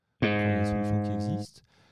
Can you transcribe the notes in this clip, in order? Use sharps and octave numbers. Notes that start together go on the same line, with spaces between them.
G#2